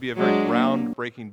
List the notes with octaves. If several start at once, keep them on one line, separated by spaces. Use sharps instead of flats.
F#3 G#3 D4
A#3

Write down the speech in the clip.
be a very groundbreaking